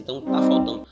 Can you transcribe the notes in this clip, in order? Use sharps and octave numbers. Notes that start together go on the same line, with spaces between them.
G3 C4 D#4